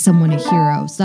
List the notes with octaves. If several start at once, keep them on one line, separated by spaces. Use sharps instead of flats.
D4
E4 B4
D4 A5